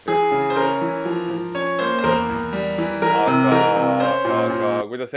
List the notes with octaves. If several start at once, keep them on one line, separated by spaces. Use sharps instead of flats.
E3 G#4
C#3
C5
C#4 A#4
E3
F3
F3
C#4 C#5
A#3 C5
C5
E2 A#4
E2
G3
E3
E3 A#4
C3
E3 A#4
C3
C#4 C5
A#2
A#2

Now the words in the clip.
seotud mm,. okei okay. aga, aga kuidas